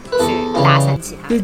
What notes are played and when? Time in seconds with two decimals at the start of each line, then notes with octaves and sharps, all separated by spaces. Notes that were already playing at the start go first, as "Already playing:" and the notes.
0.12 B4
0.19 E2 A4
0.54 C#3 E3 G3 C#4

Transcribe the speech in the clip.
去搭讪其他人。